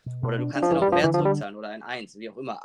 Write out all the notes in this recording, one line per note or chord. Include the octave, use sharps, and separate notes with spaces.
B2
B2
D4
D4
F3
G2 E3
G3
G2 F3
D3 E3
F3
D3
G3